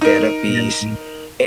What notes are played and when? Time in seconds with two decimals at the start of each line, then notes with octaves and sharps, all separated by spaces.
0.01 D#4 A#4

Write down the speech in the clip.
therapist. Mm-hmm. Eh,